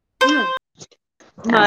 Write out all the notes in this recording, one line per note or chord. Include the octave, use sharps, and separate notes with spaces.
C5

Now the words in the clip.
Ah,